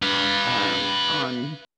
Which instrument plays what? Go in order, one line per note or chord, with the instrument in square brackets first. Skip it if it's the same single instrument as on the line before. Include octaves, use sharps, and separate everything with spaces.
[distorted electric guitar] B4 F5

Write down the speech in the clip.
um, on